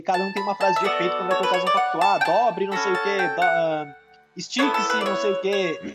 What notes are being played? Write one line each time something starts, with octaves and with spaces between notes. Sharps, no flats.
A5
B5
A5
E5
B3 F#4 A4 D5
C#5
B4
C#5
D5
F#5
A5
G5
A5
C#4 F#4 A4 B5
A5
G5
F#5
B3 E4 A4 C#5
A4
B4
D5
C#5
C#5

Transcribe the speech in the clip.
cada um tem uma frase de efeito quando vai colocar Zanpakuto. Ah, dobre, não sei o que, do, ah, estique-se, não sei o que.